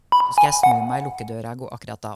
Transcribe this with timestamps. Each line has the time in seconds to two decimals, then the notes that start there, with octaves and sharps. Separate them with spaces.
0.12 B5
0.38 G#5
0.63 F#5